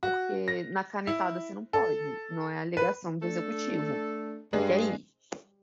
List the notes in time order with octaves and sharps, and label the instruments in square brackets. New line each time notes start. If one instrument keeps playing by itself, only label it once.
[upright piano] F#4
A#6
E4
A4
B4
[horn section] A3 D4 A4
[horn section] G2 [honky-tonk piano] G#3 D4 G#4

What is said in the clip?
Porque na canetada você não pode, não é a alegação do executivo. E aí?